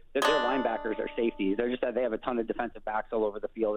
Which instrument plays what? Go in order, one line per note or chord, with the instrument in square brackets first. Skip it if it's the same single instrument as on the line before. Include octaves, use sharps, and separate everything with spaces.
[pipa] G#3 D4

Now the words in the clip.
Their, their linebackers are safeties. They're just that they have a ton of defensive backs all over the field.